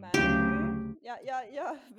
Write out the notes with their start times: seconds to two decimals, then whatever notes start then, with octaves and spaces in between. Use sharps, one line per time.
0.14 D2 C#3 F#3 G4